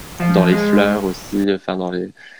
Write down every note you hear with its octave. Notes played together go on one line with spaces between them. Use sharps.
F3
G#3